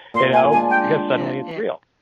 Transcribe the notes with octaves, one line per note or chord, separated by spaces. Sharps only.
A#2 C6
G#5
G#3 D4 F4 G#5
G5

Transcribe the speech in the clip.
you know, because suddenly it's real.